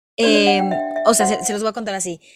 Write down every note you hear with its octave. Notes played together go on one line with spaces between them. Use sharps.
D4 G4 C5 D5
D5
F#5
G5
E5
E5
F#4 C5 F#5